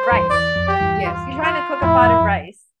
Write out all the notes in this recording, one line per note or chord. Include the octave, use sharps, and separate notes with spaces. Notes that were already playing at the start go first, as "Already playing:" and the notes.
Already playing: C5
E2 G2
E2 D5
F2
G4
E2 G2
F4
F4
F2 A2 E4
F2 A2
F2